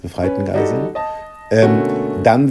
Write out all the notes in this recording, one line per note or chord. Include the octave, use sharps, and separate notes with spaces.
C#4 B4
G3 D#4 F#4 A4
D#5 A5
B2 D3 A3 A#3 C#4 F#4